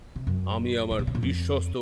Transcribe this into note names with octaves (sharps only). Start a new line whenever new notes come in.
C3
F#2
A2
A#2
B2
A#2
F2